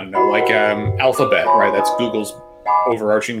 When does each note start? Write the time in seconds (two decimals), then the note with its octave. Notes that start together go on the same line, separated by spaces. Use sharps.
0.15 E4 F#4 D#5 F#5 B5
0.39 G4 A#4 C5 F#5 G5
1.15 C5 D6
1.45 F4 C#5 E5 G#5 B5 C6
1.77 D4 B4 D#5 G#5 D#6
2.66 D#5 F#5 G#5 B5 C#6 D6